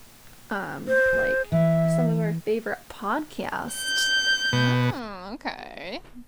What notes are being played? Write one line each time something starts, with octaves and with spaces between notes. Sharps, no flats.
C5
G#4
E3 E5
G6
B2